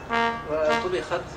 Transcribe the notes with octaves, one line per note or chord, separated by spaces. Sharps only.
A#3
A#3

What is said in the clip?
وطبخت